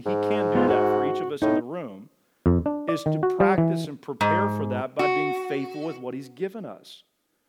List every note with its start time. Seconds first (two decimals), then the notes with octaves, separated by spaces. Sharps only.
0.06 G#2
0.55 B3 F4
0.70 F#4
1.42 A2 D#4
2.46 F2
2.66 D4
2.89 D5
3.06 D#3
3.23 F#4
3.40 G3
3.58 E3
4.21 G#2
4.99 F#4